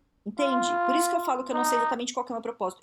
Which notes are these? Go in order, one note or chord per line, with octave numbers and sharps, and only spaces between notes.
F4
D#4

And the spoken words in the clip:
Entende? Por isso que eu falo que eu não sei exatamente qual é o meu propósito.